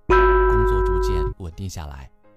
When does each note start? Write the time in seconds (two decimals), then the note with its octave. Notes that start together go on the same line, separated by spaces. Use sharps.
0.09 G1 F#4 B5 E6 G6